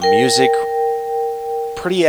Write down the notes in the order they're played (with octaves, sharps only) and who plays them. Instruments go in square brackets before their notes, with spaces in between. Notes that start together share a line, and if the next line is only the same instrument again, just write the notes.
[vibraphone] A#4 G5